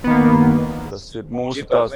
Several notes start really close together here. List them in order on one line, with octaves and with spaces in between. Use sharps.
B3 D#3 A#3